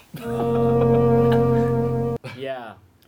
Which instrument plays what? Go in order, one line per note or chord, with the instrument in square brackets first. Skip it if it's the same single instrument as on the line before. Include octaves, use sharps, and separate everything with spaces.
[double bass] F1 A#3